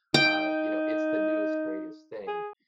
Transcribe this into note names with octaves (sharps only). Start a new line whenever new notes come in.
D#4 G5
G#4